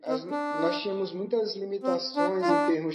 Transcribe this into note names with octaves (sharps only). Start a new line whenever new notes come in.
C4
D4
C4
D4
F4
D4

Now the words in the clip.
as, nós tínhamos muitas limitações em termos